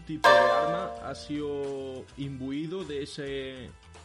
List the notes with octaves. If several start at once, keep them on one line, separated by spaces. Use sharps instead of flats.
A#3 C5 D5